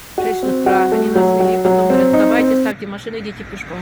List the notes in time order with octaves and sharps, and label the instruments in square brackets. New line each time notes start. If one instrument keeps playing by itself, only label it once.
[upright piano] F#4
C4
F#4
A3
F#3
F#4
F#3
C4
D#4
C4